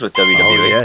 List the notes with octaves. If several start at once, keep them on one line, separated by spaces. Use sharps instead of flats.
C6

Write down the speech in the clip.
with WWE. Oh yeah,